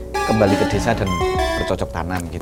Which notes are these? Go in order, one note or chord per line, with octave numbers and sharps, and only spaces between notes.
G4 G#5
C#4 D4
A#1
C6
F#4
E4 A6